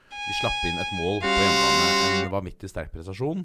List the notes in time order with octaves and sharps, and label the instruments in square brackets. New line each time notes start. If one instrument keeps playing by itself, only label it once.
[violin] G#5
[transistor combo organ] G3 C#4 G4 [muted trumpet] F#4 [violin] F5 [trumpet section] C6